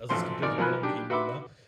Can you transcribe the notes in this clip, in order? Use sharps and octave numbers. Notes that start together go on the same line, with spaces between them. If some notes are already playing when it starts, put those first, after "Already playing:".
A1 F2 F#3 A4 C5 C6
G#1 D#3 A#4 D5
F3 F#3 A#4 G#5 B5 F#6
D4 G4
F#4 B4 E5 B5 C6 D6